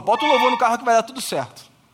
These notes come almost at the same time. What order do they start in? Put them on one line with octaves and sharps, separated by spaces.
A5 C#6 D6 A#5